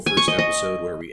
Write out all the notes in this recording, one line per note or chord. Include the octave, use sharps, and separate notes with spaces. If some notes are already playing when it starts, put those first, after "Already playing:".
G#5
C#6
D#5
D#5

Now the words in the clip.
first episode where we